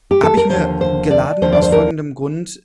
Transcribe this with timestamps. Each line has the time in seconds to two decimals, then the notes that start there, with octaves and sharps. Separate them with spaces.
0.11 G4
0.23 A4
0.37 A#4
0.50 D#2 D3 F3 C5
0.81 C5
1.11 D5
1.42 D#2 D3 F3 C5
1.53 D5
1.62 C5
1.72 A#4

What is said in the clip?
habe ich mir geladen aus folgendem Grund.